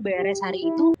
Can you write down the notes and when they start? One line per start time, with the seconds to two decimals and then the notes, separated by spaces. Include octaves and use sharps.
0.17 G4
0.63 E4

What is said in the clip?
beres hari itu,